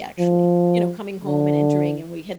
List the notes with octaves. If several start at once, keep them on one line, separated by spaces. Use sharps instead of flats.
F3
D3